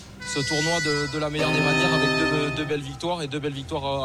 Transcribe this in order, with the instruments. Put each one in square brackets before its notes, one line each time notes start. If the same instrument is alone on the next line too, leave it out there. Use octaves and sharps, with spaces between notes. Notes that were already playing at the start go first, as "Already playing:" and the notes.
[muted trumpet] B4
[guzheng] E2 D#3 A#5 [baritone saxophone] C3 [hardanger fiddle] D#5 [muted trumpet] A5